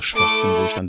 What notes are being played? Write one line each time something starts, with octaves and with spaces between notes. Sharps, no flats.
A3 E4 A4 D6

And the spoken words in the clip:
Schwachsinn, wo ich dann